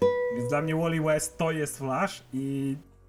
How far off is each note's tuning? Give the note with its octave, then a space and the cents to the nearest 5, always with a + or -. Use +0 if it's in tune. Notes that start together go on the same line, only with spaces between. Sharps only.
B4 -15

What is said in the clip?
Więc dla mnie Wally West to jest Flash i